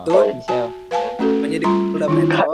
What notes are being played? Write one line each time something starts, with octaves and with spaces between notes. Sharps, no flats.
E5 A5
F#4 G#5 A5
B4 F5 G#5 A5
A3 C#4 F#4 A4
G3 F4 A#5 C6
D#3 D4 E4 F4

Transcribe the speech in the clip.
Oh, tuh. Bisa. penyidik Polda Metro